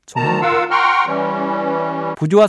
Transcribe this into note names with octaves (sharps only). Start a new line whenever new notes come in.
D2 D#3 A5 A#5
F4 A#4 F5 F#5 E6
F#5 G5 A#5 C6 C#6 F6
E3 G3 C#4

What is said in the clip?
종입니다. 부조와